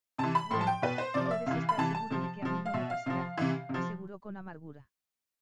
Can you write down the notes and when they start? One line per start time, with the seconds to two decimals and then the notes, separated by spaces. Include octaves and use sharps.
0.18 C3 E3 A5
0.35 B5
0.51 A2 F3 C6
0.61 A5
0.67 G5
0.82 B2 B4
0.98 C5
1.14 C3 F3 D5
1.26 D5
1.31 E5
1.46 C3 E3 F5
1.69 B5
1.78 C3 E3 A5
1.95 A5
2.10 C3 F3
2.42 C3 F3
2.66 F5
2.74 B2 E5
2.90 F5
3.06 C3 F3
3.37 C3 E3
3.69 C3 F3